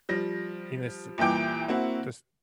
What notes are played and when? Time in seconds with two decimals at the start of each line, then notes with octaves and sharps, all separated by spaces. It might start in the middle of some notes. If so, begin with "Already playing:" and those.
0.09 F3 G3 A#6
1.18 C2 A#2 E3 G5 D6
1.68 A#3 C4 E4 F#4 F#5